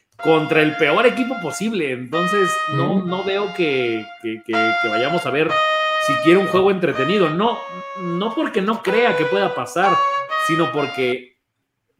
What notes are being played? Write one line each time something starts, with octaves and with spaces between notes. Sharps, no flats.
F5
D#5
F5
F5
D#5
D#5
C#5
B4
C#5
D#5
F5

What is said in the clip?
contra el peor equipo posible. Entonces, no, no veo que, vayamos a ver siquiera un juego entretenido. No, no porque no crea que pueda pasar, sino porque